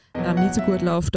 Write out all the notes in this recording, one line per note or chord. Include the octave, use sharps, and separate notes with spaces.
E2 B2 F#3 D#5
F#5
E5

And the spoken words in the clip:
ähm, nicht so gut läuft.